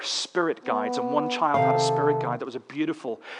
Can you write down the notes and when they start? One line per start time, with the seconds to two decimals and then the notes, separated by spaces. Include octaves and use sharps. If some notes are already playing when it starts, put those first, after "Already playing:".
0.65 B3
1.54 C3 D#3 A4 F5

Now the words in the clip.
spirit guides. And one child had a spirit guide that was a beautiful,